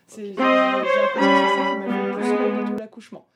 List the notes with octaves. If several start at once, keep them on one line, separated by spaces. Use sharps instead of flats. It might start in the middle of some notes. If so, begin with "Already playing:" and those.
C4 D#5
C5 C#5
G3 C#4 B5
G3 B3
G#3 B3